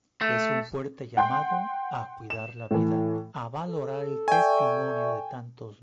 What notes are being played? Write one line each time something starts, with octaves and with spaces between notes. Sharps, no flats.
A3
F#5 G5 C6 G6
E7
A2 E3
A4
D5 E5 G5 G#5 C#6